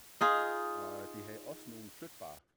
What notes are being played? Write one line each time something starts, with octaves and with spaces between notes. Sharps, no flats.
D#4 F4 G#4